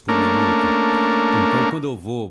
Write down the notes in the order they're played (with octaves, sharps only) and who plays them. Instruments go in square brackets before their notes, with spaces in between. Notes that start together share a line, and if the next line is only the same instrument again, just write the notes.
[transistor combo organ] A3 A#3 C#4 D4 A#4